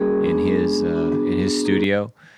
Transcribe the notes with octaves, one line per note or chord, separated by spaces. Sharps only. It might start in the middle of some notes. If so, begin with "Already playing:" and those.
Already playing: G3 A#3 C#4 F#4 G#4 A#4
G#3 B3 D4
B3 D4 F#4
A#3 D#4 F#4 G#4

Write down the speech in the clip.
in his uh, in his studio.